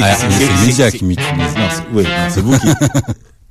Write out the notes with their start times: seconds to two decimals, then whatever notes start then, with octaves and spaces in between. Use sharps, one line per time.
0.09 A#2
0.19 B2
0.30 C3
0.41 C#3
1.18 C#3
1.23 D3
1.39 D3
1.56 E3
2.05 F3